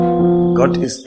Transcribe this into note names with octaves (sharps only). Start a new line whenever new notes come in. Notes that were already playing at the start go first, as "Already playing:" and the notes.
Already playing: F3 B3 F4
F3 B3 F4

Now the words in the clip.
Gott ist